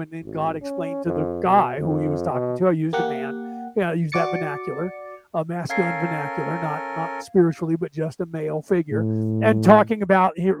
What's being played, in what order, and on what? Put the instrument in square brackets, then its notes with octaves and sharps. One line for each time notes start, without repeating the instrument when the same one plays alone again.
[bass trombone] G#1
C#4
F2
B2
F2
B2
[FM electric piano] A#3 G4 F#5
F#4 D5 D6 A6 C#7
[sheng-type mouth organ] C#4 A4 A#4 [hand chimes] F5 G#6 C7
[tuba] A2